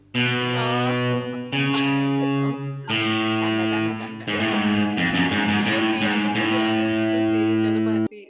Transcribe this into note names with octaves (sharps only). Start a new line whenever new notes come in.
B2
C#3
A2
G#2
A2
G#2
F2
F#2
G#2
G#2
A2
G#2
A2